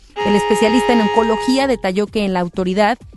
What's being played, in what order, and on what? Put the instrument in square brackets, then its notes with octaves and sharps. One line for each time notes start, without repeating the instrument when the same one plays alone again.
[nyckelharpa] G#4 A#5